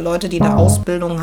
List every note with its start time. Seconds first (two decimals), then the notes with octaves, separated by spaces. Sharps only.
0.40 C#3 G#3
0.58 G2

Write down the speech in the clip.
Leute, die eine Ausbildung